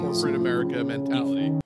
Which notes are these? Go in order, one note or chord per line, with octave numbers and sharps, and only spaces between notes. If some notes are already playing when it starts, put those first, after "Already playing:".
Already playing: A2 F3
A3
F3
F3
C#3
C#3
C#3
C#3
C#4
D#3